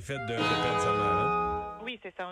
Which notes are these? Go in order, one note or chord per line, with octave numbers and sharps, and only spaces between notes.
G4 F5
A2 C3 E3 G#3 B3 D#4
C#2 F3 D#6